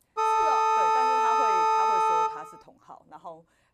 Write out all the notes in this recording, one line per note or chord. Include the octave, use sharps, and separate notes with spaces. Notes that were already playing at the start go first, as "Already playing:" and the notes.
A4 D#6